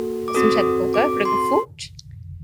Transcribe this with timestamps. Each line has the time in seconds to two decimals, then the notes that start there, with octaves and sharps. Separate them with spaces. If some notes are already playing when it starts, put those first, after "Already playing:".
Already playing: A#3 F#4 A4
0.28 D6
0.35 C4 F#4 A4 D#6
0.94 D6
1.25 C6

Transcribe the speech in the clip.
hva som skjedde på et år? For det går fort.